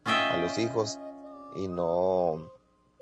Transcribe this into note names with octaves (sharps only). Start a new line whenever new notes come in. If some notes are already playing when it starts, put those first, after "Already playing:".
C#4 F4 D#5 E5 G5